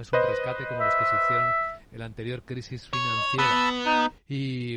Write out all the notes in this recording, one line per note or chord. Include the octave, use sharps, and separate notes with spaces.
B4 C5 D#5
E5
C#5
B3 A5 B5 E6
D#4